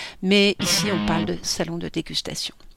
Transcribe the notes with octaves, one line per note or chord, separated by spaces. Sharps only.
D#3
F3
G3
E3
G#2